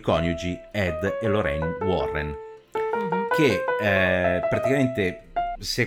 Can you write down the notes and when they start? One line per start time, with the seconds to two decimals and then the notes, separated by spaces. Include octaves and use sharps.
0.13 E5
0.88 D#5
1.06 C#5
1.25 C#5
1.44 C#5
1.62 B4
1.81 A4
2.00 A4
2.75 A4
2.93 A#4
3.12 A#4
3.31 B4
3.50 C5
3.68 B4
3.87 C5
3.96 C#5
4.06 D5
4.24 E5
4.43 E5
4.54 D#5
4.64 E5
5.36 F5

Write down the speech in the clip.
coniugi Ed e Lorraine Warren, uh-huh. che eh, praticamente se